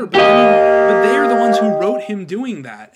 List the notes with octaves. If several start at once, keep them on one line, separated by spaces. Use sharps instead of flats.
A#3 G4 D#5